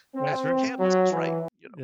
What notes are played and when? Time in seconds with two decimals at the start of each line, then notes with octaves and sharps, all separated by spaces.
0.14 C4
0.78 F#3
1.11 E3